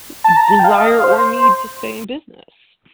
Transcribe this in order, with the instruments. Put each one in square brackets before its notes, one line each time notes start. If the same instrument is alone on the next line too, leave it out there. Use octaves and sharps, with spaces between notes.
[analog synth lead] A5
A#5
A5
G5
F5
D#5
F5
C5